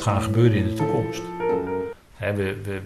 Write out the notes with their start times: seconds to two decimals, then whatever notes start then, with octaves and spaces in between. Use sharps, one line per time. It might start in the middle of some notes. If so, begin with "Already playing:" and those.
Already playing: E3
0.09 A2
0.44 A2
0.79 F3 A4
1.14 F3
1.40 A#4
1.49 F#2 A4
1.67 A#4